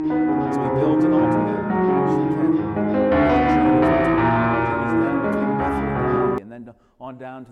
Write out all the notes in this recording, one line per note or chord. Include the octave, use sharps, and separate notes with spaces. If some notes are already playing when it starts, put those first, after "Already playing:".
Already playing: D#3
B3
C#3
C#3
C3
D#3
F3
A#2
G#3
G#3
F#3
C#3
D#3
D#3
E3
G#2
G#3
C4
D2
B3
D#3
C3
A1
E3
A#2
A#2
A#2
A#2
E3
C#4
G#3
C#3
C#2
C#3
B2
G3